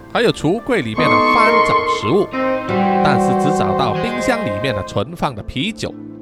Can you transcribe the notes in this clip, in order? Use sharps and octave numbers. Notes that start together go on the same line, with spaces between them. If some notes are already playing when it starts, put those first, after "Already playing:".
B3 D#4 A4 C6 C#6
A#4
C4 D#4 C5
E3 G3 F#4
D#5 G#5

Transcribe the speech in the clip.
还有橱柜里面呢翻找食物，但是只找到冰箱里面的存放的啤酒，